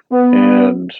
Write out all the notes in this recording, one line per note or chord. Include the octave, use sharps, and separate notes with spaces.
B3